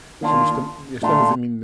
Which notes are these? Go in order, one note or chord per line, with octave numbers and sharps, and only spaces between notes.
D#3 A#3 D4 F4
A#2 A3 D4 F4